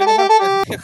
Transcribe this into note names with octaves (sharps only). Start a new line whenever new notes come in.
G4
A4
G4
A4
G4